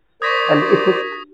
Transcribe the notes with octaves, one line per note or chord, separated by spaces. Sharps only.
A#4 C5 D5 C#6 D#6 G#6 A#6 B6